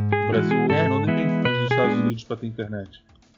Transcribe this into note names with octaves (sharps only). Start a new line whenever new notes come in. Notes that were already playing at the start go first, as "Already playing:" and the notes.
Already playing: G#2
G#4
E3 G#3 B3 E4 F#4
G#4
G#2 A4
E3 G#3 B3 E4
B2 B4
G#4
G#3 B3 D4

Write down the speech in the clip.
O Brasil hoje É. não depende mais dos Estados Unidos para ter internet.